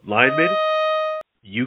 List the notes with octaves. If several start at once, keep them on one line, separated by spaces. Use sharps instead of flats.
D#5